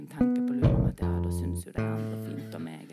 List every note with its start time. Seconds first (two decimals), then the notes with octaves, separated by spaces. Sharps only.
0.21 B3
0.62 F#1 B1 A2 D#3
1.02 F2
1.78 A2